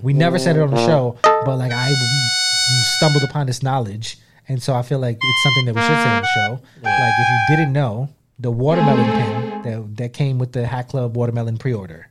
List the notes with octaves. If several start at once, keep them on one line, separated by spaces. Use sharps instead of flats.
C3
A#2
A4 D#5
F#5
C6
A#3
F#5
G5 G#5
G#3 A3 C4 G#4 A4